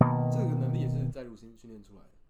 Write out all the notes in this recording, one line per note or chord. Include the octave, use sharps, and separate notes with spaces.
B2 D#3 A#3